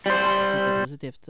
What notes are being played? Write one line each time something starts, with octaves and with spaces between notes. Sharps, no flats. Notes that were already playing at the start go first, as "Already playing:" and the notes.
G3 C5